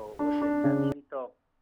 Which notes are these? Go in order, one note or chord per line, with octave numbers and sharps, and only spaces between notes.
D4
D4
C#3